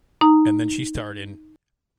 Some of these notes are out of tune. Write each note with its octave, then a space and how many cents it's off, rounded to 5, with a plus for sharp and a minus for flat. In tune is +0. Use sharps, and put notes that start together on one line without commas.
D#4 +0 A#5 -10